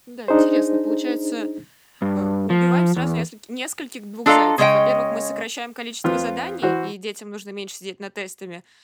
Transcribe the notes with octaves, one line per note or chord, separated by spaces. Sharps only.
D4 D#4 G#4 C5
G2
F3
E2
D4 F4 A4 D#5 F5 A#5
C#3 G#3 C#4 D#5 G5
F2 F4 B4
E3 F#4 C5